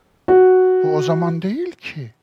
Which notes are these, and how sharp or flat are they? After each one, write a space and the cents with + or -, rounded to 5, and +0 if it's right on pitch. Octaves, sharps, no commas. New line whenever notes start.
F#4 +0